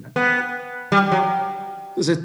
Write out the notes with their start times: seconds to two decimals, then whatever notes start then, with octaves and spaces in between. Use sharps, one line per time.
0.16 B3
0.92 G3
1.12 F#3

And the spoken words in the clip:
la comida. Entonces